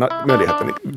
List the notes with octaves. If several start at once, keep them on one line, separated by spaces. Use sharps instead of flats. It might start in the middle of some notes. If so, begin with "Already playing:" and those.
Already playing: C2
E4
D4
D4